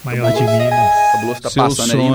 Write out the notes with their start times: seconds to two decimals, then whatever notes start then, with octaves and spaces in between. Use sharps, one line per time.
0.24 E5
0.36 G#4
0.48 E5
0.59 D#5
0.71 G#5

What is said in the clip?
Maior Cabuloso, de Minas. Cabuloso tá Seu passando sonho.